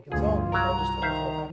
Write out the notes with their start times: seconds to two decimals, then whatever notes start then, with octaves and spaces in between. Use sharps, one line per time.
0.12 D2 G2 F4 G#4
0.52 C2 F#3 A#4 A#5
1.02 D#3 C5 E5 F5